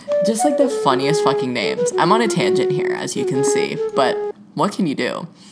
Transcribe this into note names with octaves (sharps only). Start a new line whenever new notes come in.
D5
F#5
D5
B4
A4
F#4
G#4
A4
B4
F#4
F4
F#4
F4
F#4
G#4
F#4
G#4
A4
G#4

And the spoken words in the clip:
just like the funniest fucking names. I'm on a tangent here, as you can see, but what can you do?